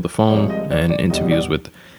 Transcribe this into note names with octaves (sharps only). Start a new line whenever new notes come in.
C2 C3 F3 G#3 C#5
D#5
D5
D5
E2 B2 G3 D#5
D5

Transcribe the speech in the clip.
the phone and interviews with